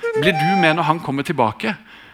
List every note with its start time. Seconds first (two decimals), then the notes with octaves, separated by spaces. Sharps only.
0.03 A#4
0.13 A4
0.23 D#5
0.33 G5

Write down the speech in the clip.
Blir du med når han kommer tilbake?